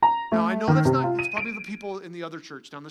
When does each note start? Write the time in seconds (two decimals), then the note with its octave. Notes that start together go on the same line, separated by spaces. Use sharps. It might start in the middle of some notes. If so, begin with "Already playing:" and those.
0.02 A#5
0.32 A3
0.68 D#3
0.85 C3
1.04 F4
1.19 D#7
1.37 D7